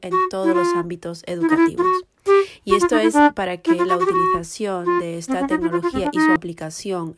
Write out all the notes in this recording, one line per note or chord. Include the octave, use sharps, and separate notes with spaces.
F#4
E4
F4
E4
D#4
E4
F4
F#4
G4
F#4
F4
D#4
E4
D4
E4
F4
F#4
F#4
G4
F#4
F4
C4
C#4
D#4
E4
F4
F4
C4
D4
D#4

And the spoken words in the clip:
en todos los ámbitos educativos. Y esto es para que la utilización de esta tecnología y su aplicación